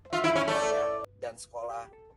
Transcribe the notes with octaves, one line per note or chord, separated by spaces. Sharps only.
F4 E5
E4
C#4
A3 D5